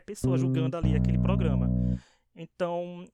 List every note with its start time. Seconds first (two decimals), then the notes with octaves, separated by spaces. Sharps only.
0.24 C3
0.83 B1